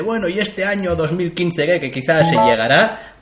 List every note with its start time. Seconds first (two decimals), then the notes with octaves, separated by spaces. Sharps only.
2.20 E3 G#5
2.35 C#5 E5 A5